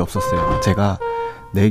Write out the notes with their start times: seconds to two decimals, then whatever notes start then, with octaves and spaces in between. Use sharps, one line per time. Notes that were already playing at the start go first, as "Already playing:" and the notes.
0.16 C5
1.01 A#4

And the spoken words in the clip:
없었어요. 제가 네